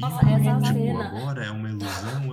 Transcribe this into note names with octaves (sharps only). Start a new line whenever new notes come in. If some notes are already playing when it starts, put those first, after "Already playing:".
C#3 G#3 A#3